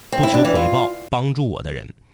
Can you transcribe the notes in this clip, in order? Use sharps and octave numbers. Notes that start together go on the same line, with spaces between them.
C4
E4
D4
E3
F4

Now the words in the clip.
不求回报帮助我的人。”